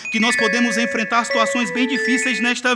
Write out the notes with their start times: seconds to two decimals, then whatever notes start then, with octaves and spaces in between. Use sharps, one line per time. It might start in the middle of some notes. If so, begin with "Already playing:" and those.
0.05 D#7
0.14 C#7
0.22 B6
0.30 A6
0.39 C#5 G#6
1.30 C#5 B6
1.46 C#5
1.62 B4
1.76 A4
1.95 A6
2.05 B6
2.14 C#7
2.22 D#7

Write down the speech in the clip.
que nós podemos enfrentar situações bem difíceis nesta